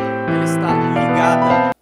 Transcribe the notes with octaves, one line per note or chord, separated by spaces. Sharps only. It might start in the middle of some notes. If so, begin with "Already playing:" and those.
Already playing: A2 C4 G4
E3
B2 A4
D5 F5
B3
A5
E5 G5
B5
C4 F5 A5